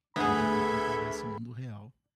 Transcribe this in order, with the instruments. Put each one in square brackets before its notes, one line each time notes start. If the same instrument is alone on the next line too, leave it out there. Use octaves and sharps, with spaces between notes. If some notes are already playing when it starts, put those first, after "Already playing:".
[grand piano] D2 [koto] B3 G#4 [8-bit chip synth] A4 E5 G#6 [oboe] B5